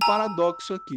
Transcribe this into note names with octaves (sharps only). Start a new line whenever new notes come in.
G#5 A#5 E6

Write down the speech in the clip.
paradoxo aqui,